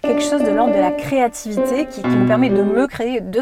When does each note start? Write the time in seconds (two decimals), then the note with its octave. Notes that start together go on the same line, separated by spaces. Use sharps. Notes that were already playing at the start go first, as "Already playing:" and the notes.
0.04 D4
0.40 D4
0.67 D4
1.57 C4
2.04 B2
2.49 G3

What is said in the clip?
Quelque chose de l'ordre de la créativité qui, qui me permet de me créer, de